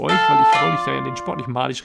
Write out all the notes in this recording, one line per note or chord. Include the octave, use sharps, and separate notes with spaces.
A4 F5
F4 D5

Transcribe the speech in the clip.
euch, weil ich wollte ich da ja den Sport nicht malig